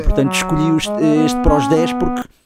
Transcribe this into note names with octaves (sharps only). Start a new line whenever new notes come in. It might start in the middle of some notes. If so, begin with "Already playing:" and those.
G#3
F#3
G#3
A3
B3
C#4
B3